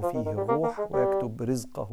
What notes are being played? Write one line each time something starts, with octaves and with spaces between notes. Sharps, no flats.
F3
D#3
D#3
G3
A#3
A#3
G#3
G3